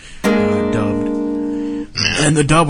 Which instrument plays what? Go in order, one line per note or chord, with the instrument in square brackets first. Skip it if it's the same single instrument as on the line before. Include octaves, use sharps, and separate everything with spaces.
[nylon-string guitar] G#3 A#3 D4 G#4 A#4